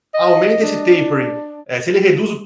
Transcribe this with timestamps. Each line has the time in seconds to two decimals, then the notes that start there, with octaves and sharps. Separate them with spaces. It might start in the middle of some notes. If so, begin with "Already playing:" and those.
0.14 D#5
0.62 D4